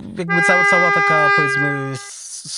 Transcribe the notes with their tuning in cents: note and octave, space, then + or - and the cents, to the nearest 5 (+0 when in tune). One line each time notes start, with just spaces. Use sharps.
G4 +45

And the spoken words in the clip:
jakby cała, cała taka powiedzmy